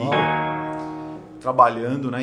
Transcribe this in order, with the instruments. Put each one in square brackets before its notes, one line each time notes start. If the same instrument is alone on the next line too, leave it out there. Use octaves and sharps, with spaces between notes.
[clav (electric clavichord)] D#2 D#3 F#3 A#3 D#4 G#5